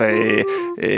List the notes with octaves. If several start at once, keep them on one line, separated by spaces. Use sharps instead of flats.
F4
G4
G4
F4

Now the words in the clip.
eh,